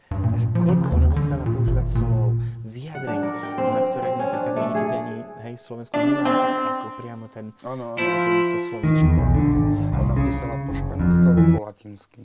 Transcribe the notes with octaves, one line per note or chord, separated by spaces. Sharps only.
G2
A#2
F3
C#3
D#2
D3
A#2
G#1
A#2
F#5
D4
A#4
G5
C4
C4
C4
C#4
D4
A3
G#4
D4
C4
F3 E4 F4
D#3
E2
B1
D3
G#1
C2
C#3
F#1
F2
E3